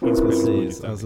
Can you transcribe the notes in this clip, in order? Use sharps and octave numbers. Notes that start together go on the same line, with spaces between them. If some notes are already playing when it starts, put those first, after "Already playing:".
C4 C#4 E4 F4 A#4 B4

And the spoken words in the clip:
precis. Alltså